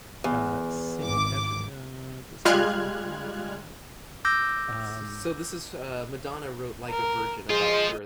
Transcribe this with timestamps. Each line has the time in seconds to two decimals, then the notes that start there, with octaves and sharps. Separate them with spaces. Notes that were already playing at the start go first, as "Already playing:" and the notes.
0.24 E2
1.02 G#1 D6
2.45 G3 G#3 F4 F6 F#6 G#6
4.25 D6 E6 G6 A#6
6.90 A#4
7.50 G#3 F4 C5 D#5